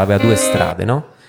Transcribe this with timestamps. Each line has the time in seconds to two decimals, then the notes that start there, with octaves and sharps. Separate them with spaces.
0.19 C4 D4
0.41 D#4
0.56 F#4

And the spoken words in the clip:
Aveva due strade, no?